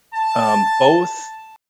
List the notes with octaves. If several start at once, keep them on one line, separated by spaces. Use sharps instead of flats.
A5